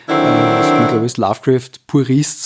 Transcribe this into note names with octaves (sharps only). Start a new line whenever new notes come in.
D3 D#3 F#3 C4 D4 E4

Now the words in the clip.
äh, was man glaube ich als Lovecraft-Purist